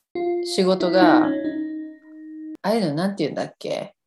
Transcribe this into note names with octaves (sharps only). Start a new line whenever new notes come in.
F4
E4
D#4
C#4
D#4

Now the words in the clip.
仕事がああいうのなんて言うんだっけ？